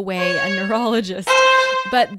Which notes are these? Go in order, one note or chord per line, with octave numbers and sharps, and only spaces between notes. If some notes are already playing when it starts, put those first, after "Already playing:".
C#5
C5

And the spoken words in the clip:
way a neurologist, but